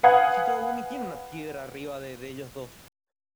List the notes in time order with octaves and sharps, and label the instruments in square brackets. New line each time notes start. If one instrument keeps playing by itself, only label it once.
[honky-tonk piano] B4 F5 F#5 G#5 D#6 G#6